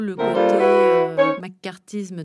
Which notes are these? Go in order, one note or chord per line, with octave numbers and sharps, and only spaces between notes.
A#2 D3 A3 C4 A#4
G3 A#3 D4 F4 A4 C5
E4 F#4 B4
C#4 D#4 C5 C#5